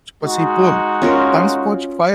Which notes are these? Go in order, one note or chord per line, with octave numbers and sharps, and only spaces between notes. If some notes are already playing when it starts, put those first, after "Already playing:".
G#3 D#4 F#4
C#4 F4 A#4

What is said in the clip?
Tipo assim, pô, tá no Spotify,